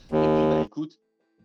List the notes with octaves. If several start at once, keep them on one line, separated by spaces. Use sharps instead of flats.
D#2